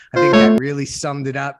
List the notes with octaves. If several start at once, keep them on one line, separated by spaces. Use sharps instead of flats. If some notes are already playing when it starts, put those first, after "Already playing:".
F4 C5
A3 C#5